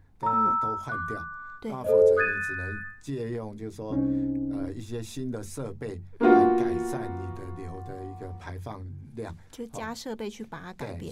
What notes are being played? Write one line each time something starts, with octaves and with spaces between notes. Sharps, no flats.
A#5 E6
D6 F#6
A4 C5 D#5
D#6 F#6 G#6 A6 D#7
C2 C4 C#4 D#4
A#3 B3 F4 F#4